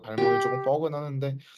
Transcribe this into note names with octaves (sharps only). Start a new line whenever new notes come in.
G4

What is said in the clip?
발목이 조금 뻐근하는데